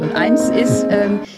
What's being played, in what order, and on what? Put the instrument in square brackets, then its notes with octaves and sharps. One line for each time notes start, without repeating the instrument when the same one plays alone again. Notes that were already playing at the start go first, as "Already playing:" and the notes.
Already playing: [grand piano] G#3 A#3
D#4
C4
G#3
D4